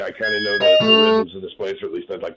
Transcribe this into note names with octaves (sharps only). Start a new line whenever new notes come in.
G#6
D#5 F7
A3